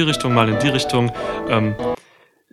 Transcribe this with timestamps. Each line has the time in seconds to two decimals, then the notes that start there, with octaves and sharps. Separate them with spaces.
0.10 E5
0.30 E5
0.52 F#2 D3 G3 D5
0.83 F#5
1.15 G2 E3 A3 D4 E5
1.47 D5
1.79 E3 B3 F#4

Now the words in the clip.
Richtung, mal in die Richtung. Ähm,